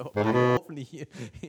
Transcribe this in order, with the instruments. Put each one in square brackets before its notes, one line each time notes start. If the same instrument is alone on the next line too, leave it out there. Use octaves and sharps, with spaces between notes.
[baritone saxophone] G#2
A2
B2